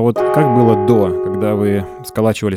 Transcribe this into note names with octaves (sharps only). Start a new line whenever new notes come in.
F#4 G#4 D#5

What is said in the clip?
вот как было до, когда вы сколачивали